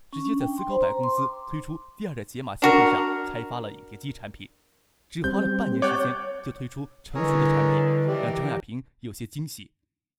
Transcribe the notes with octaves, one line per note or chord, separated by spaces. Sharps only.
C#4
D4
G5
C6
C5
A#5
C6
D6
D4 F#4 A#4
G3 C4 G6
C#5 F#5 G5 A5 D6
D3 G3 E4 G#4 A#4 B4 C#5 D#5
E3 G4 A#4 D5